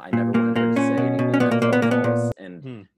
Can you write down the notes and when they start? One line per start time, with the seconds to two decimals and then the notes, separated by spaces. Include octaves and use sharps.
0.13 A#2
0.34 A#2 A#3
0.55 A#2 A#3
0.76 A#2 C#4
0.97 B2
1.19 B2
1.34 C#4
1.40 A#2 B3
1.51 A#3
1.62 A#2 A#3
1.73 B3
1.82 A#2 A#3
1.91 B3
2.04 A#2